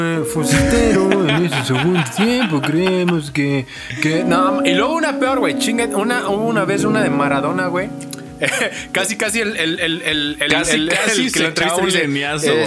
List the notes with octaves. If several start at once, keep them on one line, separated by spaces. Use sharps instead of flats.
A#3
B3
C#4
D#4
E4
D#4
D#4
B3
C#4
C#4
C#4
D#4
C#4
B3
G#3
F#3
D#3
E3
C#3
A#3
B3
B3
C#4